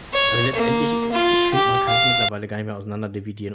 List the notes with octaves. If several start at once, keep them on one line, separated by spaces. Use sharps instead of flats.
C#5
A#3
F4
G4
F5